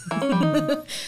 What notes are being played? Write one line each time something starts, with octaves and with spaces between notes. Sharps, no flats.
E3
C#4
G3
D#4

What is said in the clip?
嗯、